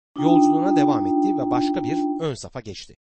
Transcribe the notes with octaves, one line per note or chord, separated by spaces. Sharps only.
D4 D#4 F4 G5 A#5